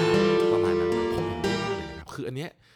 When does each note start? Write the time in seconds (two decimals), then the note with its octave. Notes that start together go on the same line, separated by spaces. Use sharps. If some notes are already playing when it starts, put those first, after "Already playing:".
Already playing: E3 F4 A4
0.14 G3
0.40 G3
0.65 G3
0.92 A#3
1.18 E3
1.44 G3 G4 A#4